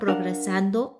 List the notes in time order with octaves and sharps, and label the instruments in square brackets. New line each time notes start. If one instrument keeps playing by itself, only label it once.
[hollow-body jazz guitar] D4 A#4 F5 F#5